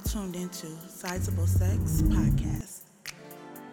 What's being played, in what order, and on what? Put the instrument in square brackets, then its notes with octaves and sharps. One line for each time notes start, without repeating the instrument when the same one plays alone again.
[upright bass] F#2
D#2 D#3
G#1 D#4
C#3 A#3